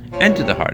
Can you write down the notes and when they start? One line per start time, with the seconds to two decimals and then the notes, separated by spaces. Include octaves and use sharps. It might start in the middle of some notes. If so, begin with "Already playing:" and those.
0.12 F3 C#5
0.23 G3
0.28 F3
0.33 D#3
0.42 C3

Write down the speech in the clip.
enter the heart.